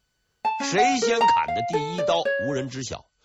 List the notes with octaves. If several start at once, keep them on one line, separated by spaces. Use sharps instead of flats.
A5
C#4
F#5
A#4
A#5
F5
A4
D5
C#5